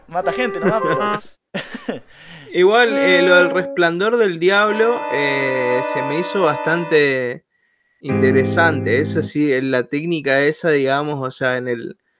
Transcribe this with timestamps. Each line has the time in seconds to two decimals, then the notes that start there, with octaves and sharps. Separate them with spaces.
0.21 G4
0.80 C5
0.99 G#3
2.88 C#4
4.67 D4 D#4 B4 D#5 A5
8.09 G#2 B2 E3 G#3 C4 G4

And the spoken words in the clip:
Mata gente nomás, pero. Igual, eh, lo del resplandor del diablo eh, se me hizo bastante interesante. Eso sí, en la técnica esa, digamos, o sea, en el.